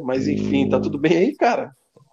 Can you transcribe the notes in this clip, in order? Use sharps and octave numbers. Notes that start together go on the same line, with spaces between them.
G#1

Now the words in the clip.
Mas enfim, tá tudo bem aí, cara?